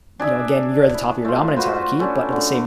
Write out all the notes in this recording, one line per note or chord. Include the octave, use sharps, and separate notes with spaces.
D4 G#4 D5 E5
E4
A3 F4
F4 F#4 B4 C5
A3 C#4 D4
D3